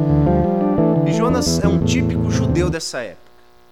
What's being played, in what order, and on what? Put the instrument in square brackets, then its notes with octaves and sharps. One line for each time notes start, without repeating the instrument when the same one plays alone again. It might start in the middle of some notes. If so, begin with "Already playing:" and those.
Already playing: [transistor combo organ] D3 [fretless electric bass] E3
[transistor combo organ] D2
[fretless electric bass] F3 [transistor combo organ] G3
[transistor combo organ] G3
D4
[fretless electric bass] E3 [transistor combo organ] A3
[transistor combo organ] D3
A3
[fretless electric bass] F2 [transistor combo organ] D4
[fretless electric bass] E2 [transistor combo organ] E3
[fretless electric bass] F2 [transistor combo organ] E3
[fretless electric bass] E2 [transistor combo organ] A2
[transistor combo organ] A2
A2
C3
D2